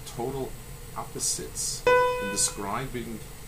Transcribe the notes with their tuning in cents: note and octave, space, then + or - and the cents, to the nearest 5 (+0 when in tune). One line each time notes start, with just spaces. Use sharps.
B4 +10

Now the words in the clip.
total opposites in describing